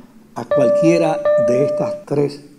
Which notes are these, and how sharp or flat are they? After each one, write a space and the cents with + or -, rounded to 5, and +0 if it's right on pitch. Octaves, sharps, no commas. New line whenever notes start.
D5 -5
D5 +25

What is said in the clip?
a cualquiera de estas tres